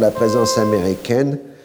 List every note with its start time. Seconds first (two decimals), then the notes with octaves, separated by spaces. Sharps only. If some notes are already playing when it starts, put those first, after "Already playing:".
0.16 C5